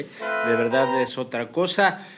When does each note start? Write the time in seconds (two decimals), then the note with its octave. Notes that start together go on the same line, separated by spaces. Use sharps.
0.20 A3 C4 F4 A4 B4
0.71 B4 C5 G5 A#5